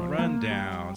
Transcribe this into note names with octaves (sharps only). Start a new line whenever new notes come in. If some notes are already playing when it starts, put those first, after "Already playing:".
Already playing: F3
A#3
G3